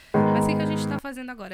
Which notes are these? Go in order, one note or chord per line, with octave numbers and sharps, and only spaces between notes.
G#2 D#3 G#3 B3